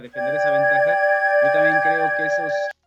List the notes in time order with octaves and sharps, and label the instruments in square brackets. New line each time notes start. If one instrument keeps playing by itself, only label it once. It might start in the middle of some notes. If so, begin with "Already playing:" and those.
[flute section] D5 G5 G#6